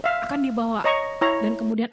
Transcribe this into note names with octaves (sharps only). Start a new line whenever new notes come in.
E5 F5
C#5 D#5 A#5 C#6
E4 C#5 A#5